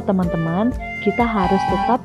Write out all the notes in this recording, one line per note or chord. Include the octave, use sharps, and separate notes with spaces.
D5
F5
G5 G#5 B5 C#6